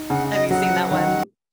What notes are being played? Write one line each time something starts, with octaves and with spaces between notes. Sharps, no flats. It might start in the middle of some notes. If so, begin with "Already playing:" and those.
Already playing: D#4
C#3 F#5
D#5
F#3 F#5
D#3 F#5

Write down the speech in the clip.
Have you seen that one?